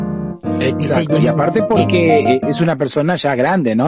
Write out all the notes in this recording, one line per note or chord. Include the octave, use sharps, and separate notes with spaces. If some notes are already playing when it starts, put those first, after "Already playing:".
Already playing: D#2 D3 F3 G#3
G2 F3 A#3 D#4
D#5
D3 F3 C4 D#4 D5
D5
F5
D#5
G#2 G3 C4 D#4 F5
D#5
F5
F5
D#3 A#3 D#5